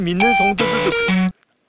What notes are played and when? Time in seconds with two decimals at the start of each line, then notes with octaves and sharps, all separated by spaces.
0.22 G5
0.60 D3 B4
0.92 A#4
1.08 F#3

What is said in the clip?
믿는 성도들도 그렇습니다.